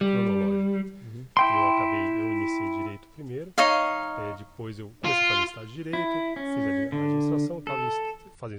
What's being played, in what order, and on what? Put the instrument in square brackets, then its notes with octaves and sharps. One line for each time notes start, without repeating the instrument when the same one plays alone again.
[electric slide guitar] G3
[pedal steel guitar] E4 G5 C6
[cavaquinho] D#4 C#5 D#5 F5
[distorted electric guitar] F4
[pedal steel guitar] E4
C#4
D3
A4